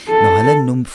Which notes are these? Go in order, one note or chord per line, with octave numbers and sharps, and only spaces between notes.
A4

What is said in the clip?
Nou hulle noem